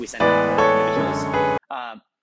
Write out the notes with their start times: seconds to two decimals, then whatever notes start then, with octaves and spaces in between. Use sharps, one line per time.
0.20 A2 E3 G#3 B3 B4 D5
0.58 A4 C#5
0.96 F#2 D3 G#3
1.34 G#4 B4